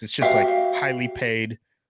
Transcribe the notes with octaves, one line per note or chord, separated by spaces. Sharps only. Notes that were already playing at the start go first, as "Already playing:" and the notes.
F#4 G4 E5 F5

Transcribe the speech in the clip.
It's just like highly paid